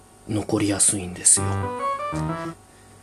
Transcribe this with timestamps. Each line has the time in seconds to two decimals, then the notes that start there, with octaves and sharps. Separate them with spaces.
1.37 G2
1.63 B3
1.79 C#5
1.99 D5
2.12 D#2
2.29 E3